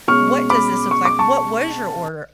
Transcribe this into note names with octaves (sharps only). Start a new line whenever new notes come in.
B2 G#3 C#4 C#6 F6
B5 D6
C#6
D6
A5 C#6